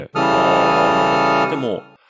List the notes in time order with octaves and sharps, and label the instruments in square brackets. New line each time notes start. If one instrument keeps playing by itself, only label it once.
[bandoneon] C#3 E3 G3 A4 D#6 F6